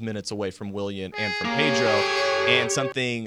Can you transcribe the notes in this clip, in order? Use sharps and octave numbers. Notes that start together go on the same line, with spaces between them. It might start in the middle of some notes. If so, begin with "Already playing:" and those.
G#4
A#3 G4 G#4 C#5
A4 G5